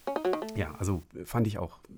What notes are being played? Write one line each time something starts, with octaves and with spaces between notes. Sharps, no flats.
C#4
D#4
F#3
D#3
A3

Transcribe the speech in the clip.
Ja, also fand ich auch